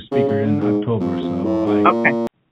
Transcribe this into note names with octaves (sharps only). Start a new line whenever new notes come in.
C#3
C#3
D3
G#2
F2
F2
A2
G#2
A#2